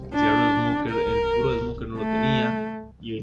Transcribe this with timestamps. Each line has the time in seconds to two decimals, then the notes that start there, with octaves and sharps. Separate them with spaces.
0.14 D4
0.90 A#4
1.99 A3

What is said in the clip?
cigarro de Smoker, el puro de Smoker no lo tenía y